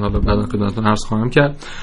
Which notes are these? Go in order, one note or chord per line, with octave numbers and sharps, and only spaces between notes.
D#4
E4
C4
B3